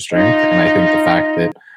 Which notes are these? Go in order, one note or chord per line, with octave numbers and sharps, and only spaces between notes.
D#4 F4 D#5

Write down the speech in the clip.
strength. And I think the fact that